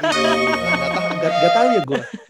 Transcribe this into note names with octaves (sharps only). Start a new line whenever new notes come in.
D#2 D#5 C#6
F3
F5